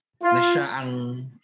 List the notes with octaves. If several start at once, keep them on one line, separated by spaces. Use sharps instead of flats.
F4